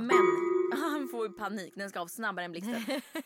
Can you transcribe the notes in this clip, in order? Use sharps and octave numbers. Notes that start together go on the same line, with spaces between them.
F4 F#4 G#4 D#6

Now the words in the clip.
Men han får ju panik, den ska av snabbare än blixten.